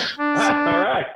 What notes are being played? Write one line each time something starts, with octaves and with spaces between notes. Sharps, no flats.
D4